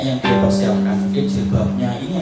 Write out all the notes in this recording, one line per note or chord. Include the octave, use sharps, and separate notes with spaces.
G2 G3 G4 D5 A5 C6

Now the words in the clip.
yang dia persiapkan. Mungkin jilbabnya ini